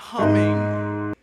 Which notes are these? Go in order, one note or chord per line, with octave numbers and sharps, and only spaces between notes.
G#2 G#3